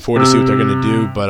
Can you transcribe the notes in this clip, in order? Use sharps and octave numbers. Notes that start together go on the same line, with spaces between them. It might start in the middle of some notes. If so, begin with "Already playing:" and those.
C3 E6